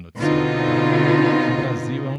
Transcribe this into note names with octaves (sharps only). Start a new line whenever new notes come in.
B2 D3 C4 D#4 F4